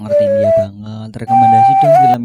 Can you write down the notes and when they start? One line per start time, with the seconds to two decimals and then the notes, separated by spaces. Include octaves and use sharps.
0.10 D5
0.27 C#5
0.44 E5
1.29 G5
1.85 E5
1.96 F#5